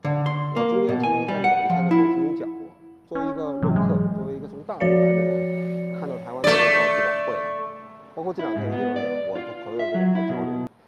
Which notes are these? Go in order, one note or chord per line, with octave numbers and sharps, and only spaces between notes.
D3
C6
A#3
B2
G#5
G3
F#5
F3
E4
C#4
G#1 C3 E3 F#3
G#3
F3 F#4 C#5 D5 C#7
A3 D5
E4
G#2
B3
D5
F4
E5
F#3
E4
B2